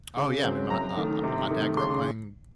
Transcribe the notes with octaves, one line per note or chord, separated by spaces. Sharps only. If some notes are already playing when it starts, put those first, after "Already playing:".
C#3
F#3 C4
F#2 A#5
D#3 A3
C3
D#3 A3
C#3 C6